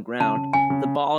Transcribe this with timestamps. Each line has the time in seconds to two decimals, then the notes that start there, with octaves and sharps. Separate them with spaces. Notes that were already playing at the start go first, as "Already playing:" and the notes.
0.20 C#3 A5
0.36 C#3
0.53 C#3 G#5
0.70 C#3